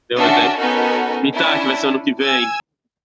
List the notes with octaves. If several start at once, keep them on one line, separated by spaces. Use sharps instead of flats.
C#4 D4 F#4 E5 A5
B3 C#4 D#4 F#4 A4 A#4
C#4 D4 E4
G#5 E6 G#6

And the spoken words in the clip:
Dê um exemplo. Shemitah, que vai ser ano que vem,